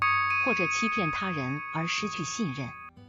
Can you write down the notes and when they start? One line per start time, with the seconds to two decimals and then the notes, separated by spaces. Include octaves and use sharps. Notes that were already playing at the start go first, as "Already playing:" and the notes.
0.02 C#6 D#6 G#6 C#7
0.31 D#7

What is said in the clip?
或者欺骗他人而失去信任，